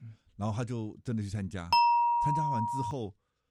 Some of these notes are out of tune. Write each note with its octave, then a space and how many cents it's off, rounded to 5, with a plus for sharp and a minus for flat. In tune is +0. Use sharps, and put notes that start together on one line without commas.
A#5 +30